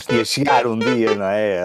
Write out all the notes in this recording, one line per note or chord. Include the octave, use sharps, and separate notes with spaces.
A4 B4
A#4 C5
A#4
A4 B4
G4 A4